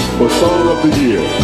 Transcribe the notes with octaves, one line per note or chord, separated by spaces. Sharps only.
D#4 A4
E4
B4
D#4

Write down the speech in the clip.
for Song of the Year.